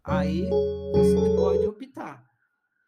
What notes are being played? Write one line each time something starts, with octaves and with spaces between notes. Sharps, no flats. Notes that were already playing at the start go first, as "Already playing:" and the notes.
E2 C#3 F#3 C#5
G#4
E2 C#3 F#3 G#4
A4
B4